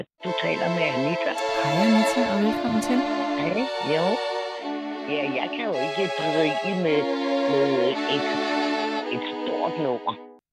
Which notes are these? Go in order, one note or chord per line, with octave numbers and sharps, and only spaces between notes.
E4 A4 C5 E5
E4 A4 C#5 F5 A5
A3 D4 F4
F#4 A#4 D5 F#5 A5
A3 D4 F#4
G#4 C#5 E5 G#5
C#4 F4 A#4 C#5
A3 D4 F#4 A4
B3 D#4 G#4